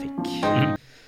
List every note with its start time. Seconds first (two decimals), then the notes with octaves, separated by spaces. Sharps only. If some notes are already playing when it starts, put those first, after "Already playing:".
Already playing: C#4
0.18 F3
0.43 G#2 C4 D#4